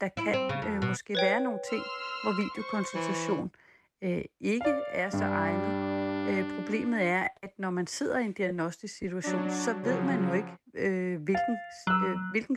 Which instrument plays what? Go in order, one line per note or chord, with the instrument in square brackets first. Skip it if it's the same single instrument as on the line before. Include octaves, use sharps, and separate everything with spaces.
[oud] E4
C4
C#3
F2
B2
[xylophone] B4 C#5 G5
[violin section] C6 E6 F6
C5 C#6
[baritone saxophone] E3
[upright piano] D5 F5
[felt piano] G2 [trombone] G3 [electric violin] D4
[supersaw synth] F#3 D4
C#3 F3 F#3
[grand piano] F5 [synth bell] A6
[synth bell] F#3 [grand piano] E6 F#6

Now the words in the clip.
der kan øh, måske være nogle ting, hvor videokonsultation øh, ikke er så egnet. Øh, problemet er, at når man sidder i en diagnostisk situation, så ved man jo ikke, øh, hvilken, øh, hvilken